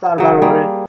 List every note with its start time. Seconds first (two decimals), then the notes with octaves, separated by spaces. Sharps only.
0.18 C#3 F#3
0.42 G3 A#3 G#4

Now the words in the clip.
در برابر